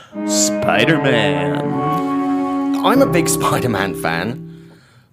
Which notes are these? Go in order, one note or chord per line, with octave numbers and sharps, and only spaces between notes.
G#3 D#4
D3
C#4 F#4
C#4
C2 E3 D4 E4 G4 C#6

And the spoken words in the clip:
Spider Man. I'm a big Spider-Man fan.